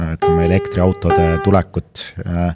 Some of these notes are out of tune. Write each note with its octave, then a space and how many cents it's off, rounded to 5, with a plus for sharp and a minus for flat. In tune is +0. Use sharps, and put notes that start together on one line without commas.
G4 +45
G4 +10